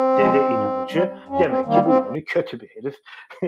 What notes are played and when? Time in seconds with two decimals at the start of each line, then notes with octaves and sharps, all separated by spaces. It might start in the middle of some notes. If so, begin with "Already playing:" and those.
Already playing: C4
0.16 F3 G#3
0.53 G#2
0.90 G3
1.28 F2 C#4
1.47 C4
1.65 D#3 G3 A#3
1.85 C4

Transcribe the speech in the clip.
dede İnönücü. Demek ki bu İnönü kötü bir herif.